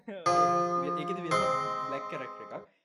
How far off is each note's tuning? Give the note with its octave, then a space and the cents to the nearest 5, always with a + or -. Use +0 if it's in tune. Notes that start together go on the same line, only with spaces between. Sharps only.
F3 +0 G#4 -40
G#3 +0 C4 +0 C6 +0